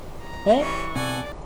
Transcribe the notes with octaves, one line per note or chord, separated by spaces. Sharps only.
A#5
E3 G3 C#4 C#6
B2 C4 A4 D5 F#5 G#5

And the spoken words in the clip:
¿Eh?